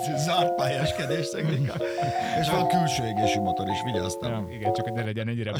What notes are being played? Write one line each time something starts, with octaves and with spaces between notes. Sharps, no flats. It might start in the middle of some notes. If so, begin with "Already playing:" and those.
Already playing: F4 C5 F5 F#5
D#5
F4 C5 F5
D#5
D#5
F4 A#4 C#5
F4 A#4 C#5 D#5
F5
F#5
F5
D#4 F#4 C5 A5
F#5
F5
F#5
F#5
D#4 F#4 C5 F5
F#5
A5
F4 A4 C#5
F4 A4 C#5 F#5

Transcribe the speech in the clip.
zárt pályás kedés technika. És van külső égésű motor is, vigyáztam. Igen, csak hogy ne legyen ennyire A.